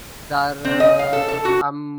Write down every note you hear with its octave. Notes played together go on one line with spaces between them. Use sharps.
C4
D#5
F5
A4
A4
F#4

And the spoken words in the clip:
Dar uh, am,